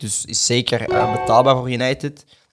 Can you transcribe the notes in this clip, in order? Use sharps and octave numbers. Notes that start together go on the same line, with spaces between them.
F#4 C5 F#5 A5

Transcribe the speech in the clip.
Dus is zeker eh, betaalbaar voor United.